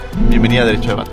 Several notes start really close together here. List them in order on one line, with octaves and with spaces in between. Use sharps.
F3 G#3 A#3 A#2 B3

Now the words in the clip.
Bienvenida a Derecho a Debate.